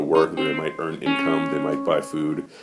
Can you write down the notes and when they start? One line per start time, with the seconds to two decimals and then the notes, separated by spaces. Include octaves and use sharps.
0.15 D#4
0.37 C4
1.06 C#4